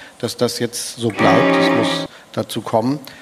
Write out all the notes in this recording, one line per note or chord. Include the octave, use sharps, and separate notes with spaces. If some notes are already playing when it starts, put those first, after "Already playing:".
E3 F3 C#4 D#4 G4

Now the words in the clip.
dass das jetzt so bleibt. Es muss dazu kommen,